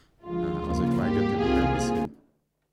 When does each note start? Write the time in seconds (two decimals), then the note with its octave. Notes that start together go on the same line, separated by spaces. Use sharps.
0.23 G1 G2 F3 G#3 F4
0.62 D#2 C#3 F3 A#3
1.00 G#1 G#2 G3 A#3 G4
1.38 C2 C3 D#3 A#3 F4 G#4